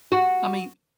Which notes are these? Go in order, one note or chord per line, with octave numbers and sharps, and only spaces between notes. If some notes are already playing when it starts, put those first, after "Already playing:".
F#4